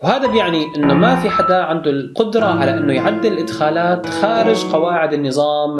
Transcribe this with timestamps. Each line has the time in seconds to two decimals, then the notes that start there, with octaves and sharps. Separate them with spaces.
0.25 B5
0.83 A#1
1.29 E6
2.39 A2 F3 F6
2.97 F4
4.04 E3 F#6
4.37 F#3 D#4 C#5